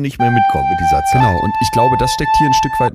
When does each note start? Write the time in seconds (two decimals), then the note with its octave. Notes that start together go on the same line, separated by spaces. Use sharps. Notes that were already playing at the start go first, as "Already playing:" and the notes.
0.20 G5
1.20 A5
2.21 A5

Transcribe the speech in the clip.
nicht mehr mitkommt mit dieser Zeit. Genau, und ich glaube, das steckt hier ein Stück weit